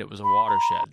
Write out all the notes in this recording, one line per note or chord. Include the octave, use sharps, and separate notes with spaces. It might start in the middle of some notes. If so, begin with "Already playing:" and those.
B5
A#5